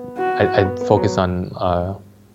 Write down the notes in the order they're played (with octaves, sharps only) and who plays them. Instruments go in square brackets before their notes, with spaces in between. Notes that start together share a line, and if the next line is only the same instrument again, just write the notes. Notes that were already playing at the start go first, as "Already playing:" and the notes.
Already playing: [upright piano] B3
[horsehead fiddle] F#4
[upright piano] B3
B3
F#3